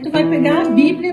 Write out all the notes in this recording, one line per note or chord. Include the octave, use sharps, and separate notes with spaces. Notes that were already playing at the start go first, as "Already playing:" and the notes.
E3
E4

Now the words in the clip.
tu vai pegar a Bíblia